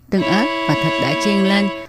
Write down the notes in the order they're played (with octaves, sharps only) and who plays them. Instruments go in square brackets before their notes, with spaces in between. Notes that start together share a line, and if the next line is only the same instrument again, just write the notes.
[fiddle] E4 C#5